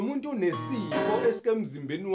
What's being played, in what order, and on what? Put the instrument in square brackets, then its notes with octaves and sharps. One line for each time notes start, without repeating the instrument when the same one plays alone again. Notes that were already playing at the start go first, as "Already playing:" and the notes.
[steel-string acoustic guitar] A#2 D#3 [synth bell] C#6
[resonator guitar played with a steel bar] F2 A2 [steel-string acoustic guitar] C3 F#3 C#4 [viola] G4 [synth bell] D#5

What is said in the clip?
muntu unesifo esikemzimbeni